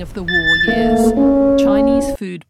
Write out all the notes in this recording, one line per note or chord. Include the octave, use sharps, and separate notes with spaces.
A6
A3 A#3
C#4